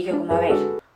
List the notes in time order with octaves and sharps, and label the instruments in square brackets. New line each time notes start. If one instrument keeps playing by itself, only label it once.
[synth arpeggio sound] G#3 D4
[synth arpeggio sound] F#2 [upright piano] G#4 B4
[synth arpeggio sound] D3 G#3 D4 [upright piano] F#4 A4